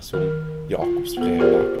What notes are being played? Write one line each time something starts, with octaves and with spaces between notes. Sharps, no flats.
D#3 A#4
F4
B3 A4
F4 G4 G#4 A#4 C5 D5